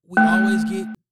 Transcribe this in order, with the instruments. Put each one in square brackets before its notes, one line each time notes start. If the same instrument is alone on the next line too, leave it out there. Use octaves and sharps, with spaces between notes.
[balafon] A3